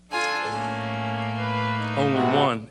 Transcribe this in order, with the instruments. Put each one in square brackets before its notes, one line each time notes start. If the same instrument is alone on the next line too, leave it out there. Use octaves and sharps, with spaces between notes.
[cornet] D4 [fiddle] F4 G#5 [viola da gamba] A4
[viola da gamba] A2 [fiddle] A3 A#3 [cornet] C#4
[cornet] B4
D#4
[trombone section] C3 G#3 B3 [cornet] F#4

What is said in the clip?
only one